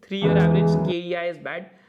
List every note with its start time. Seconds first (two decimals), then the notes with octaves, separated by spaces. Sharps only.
0.21 E2 C#3 E3 G#3 B3
0.72 D#3 F#3 C#4